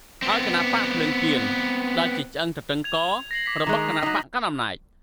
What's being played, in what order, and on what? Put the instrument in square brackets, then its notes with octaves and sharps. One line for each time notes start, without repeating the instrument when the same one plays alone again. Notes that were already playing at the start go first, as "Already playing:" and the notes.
[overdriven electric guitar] B3 C4
[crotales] G#6 F7
A#6 C7 F#7
D6 B6
[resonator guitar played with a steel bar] D#3 G#3
F#3 D#4